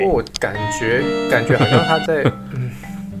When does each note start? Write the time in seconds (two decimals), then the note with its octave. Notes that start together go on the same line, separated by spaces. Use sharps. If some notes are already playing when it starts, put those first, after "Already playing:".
0.55 D#4 A#6
0.99 A#3 D4 E5
1.53 F5 F#5